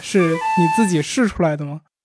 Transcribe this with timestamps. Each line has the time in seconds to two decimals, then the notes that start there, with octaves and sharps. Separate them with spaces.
0.19 D6
0.27 B4
0.34 B5
0.41 A5